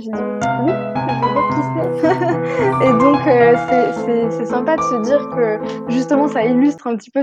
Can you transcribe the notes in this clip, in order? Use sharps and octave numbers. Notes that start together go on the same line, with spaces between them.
G#3 B3
C3 F5
G#3 B3 E5
C3 G#5
G#5
G#3 B3 B5
C6
C3
E3 B3
C3
E3 B3
C3
D6
E3 B3 D6
C6
C3 G#5
G#5
E3 B3 F5
F5
E3 F5
A3 C4
E3
A3 C4
E3 D6
A3
C4
E3
A3 C4
E3
A3 C4
E3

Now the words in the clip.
Je dis Oui, je vois qui c'est. et donc, euh, c'est sympa de se dire que justement, ça illustre un petit peu